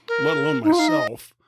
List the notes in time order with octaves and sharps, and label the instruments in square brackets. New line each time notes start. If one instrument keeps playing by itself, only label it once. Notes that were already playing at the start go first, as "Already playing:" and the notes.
[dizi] A#4
[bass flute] D#4
F4
[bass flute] D#4 [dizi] F5
[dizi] D#5